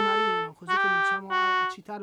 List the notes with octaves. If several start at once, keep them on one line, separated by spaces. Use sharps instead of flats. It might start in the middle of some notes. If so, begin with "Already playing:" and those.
Already playing: A4
F#4
G4
F#4